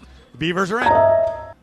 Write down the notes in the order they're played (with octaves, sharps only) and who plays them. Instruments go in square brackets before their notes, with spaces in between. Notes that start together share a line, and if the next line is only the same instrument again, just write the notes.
[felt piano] G#6
A#5
D#5
E5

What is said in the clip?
Beavers are in.